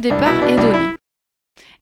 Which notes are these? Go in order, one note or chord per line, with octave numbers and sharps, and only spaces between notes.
C2 D4
B2 E4
B2 D4
C2 D4
E4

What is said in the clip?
départ est donné.